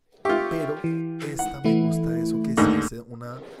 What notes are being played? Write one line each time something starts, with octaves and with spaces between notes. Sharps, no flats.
F4 G4 E5 C#6
E3
F#5
E3 A3 E4
D#2 G#2 D3 A3